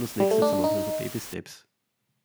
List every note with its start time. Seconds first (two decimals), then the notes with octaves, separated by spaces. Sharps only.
0.20 G3
0.31 A3
0.42 D4
0.53 D4
0.64 D#4